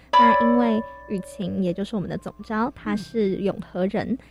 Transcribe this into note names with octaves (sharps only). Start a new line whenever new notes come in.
C#5 D5 B5 E6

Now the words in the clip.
那因为雨晴，也就是我们的总招，他是永和人。